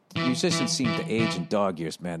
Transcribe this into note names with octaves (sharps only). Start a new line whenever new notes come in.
E3
E3
E3
E3